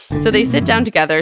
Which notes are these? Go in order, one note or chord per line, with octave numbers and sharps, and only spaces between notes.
F#1 D3
F1 D#3 C4
B2 A#3
F#2 E3 F#3 C#4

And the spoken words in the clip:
So they sit down together.